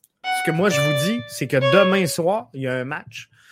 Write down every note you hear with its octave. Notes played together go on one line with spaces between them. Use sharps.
F#5
D5
C#5